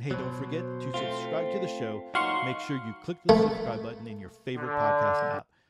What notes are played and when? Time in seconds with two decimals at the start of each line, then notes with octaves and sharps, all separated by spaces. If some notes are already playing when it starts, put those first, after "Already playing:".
0.11 B2 F#3 C5
0.94 A3 C4 F4
2.15 A#2 F#3 D#4 F#4 F5 C6 C#6
3.29 A3
4.56 D3